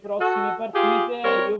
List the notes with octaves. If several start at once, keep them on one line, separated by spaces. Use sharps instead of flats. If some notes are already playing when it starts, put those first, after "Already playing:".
F#4 A4
F4 G4 G#4
G3 C4 A#4 C#5